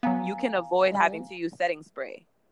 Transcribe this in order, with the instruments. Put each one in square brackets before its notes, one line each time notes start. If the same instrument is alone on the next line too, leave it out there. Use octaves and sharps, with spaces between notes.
[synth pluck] F#3 B3 [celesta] F5 G#5 A#5